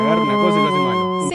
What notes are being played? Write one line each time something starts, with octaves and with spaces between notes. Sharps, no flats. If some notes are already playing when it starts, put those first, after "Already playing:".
Already playing: A3 C6
G#3
F#3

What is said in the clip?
agarra una cosa y lo hace malo. Un Sí,